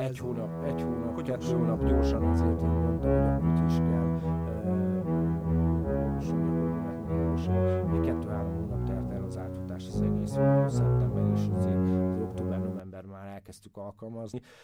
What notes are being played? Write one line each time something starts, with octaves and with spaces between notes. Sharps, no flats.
E2 E3
E2 E3
C#2 C#3
E2 E3
E2 E3
C#2 C#3
E2 E3
E2 E3
F#2 F#3
E2 E3
E2 E3
C#2 C#3
E2 E3
E2 E3
F#2 F#3
E2 E3
E2 E3
B1 B2
F#2
G#1 G#2
C#2 C#3
B1 B2
G#1 G#2
F#2
F#2